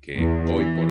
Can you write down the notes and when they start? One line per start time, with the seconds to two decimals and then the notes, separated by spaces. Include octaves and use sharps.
0.17 E2
0.59 E3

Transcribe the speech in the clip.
que hoy por